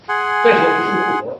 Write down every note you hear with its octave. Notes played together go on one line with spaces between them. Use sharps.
G#4 F#5 G#5 C6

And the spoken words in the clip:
再脱就剩裤头了。